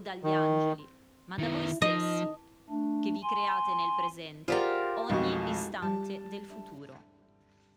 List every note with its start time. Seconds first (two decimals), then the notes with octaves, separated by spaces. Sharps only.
0.23 D#3
1.38 D#3 B3 E4
1.82 F3 D#4 D#5
2.69 A3 D4
3.23 G#5 C6
4.48 F4 G4 G#4 A#4 C5 D5 F#5
5.09 B1 F2 G#3 A3 F#4 C#6
5.82 G3 A5